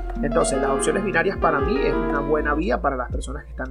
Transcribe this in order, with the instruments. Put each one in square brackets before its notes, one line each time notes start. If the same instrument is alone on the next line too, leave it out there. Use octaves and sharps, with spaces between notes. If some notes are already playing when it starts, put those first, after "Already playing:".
Already playing: [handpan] F4 [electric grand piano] F5
[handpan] A#3
[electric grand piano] E5
[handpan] A#3 [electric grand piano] F5
[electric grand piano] G#4
[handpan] A#3 [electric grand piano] G4
[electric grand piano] F4
[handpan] C3
C4
[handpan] C4 [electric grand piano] G4
[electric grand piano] G#4
[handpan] C4
[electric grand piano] A#4
[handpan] A#3 [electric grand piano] E4
[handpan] A#3
A#4